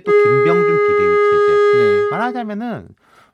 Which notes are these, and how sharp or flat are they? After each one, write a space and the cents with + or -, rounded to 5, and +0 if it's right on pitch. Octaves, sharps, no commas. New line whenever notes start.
G#4 -10